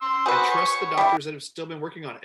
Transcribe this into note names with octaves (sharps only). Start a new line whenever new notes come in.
C6 E6
F#4 G#4 B4 C5
C#5 C#6
G3 E4